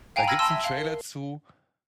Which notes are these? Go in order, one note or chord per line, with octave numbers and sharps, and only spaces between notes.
F5 G5 G#5 A#5
B5 E6 F6 G#6 A#6 D#7
A5 C6 E6
E5
F5
A#4